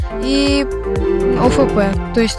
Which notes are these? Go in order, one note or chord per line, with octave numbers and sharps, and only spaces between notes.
A3 G4
G3 A#4
E4
G3 F4
F3 G4
D3
E3 A4
F3 G4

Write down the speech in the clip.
И ОФП, то есть